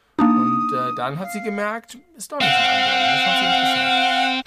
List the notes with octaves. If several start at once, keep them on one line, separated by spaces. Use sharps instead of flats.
A#3 D4 D#4 D#6
F5
C4 F5 F#5